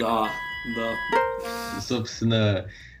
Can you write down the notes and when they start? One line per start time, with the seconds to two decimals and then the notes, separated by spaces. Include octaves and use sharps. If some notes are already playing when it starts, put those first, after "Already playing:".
0.24 B5 G#6
1.12 A#4 C5
1.44 A#3